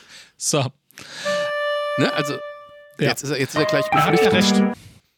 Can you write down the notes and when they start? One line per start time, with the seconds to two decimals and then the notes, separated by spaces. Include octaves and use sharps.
1.25 D5
3.56 D#5 C6
3.92 G5 E6
4.06 A4 D5 F#5
4.32 G3 G#3 A#3 B3 G#4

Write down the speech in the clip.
So. Ne, also, ja. jetzt, ist er, jetzt ist er gleich geflüchtet. Er hat ja recht.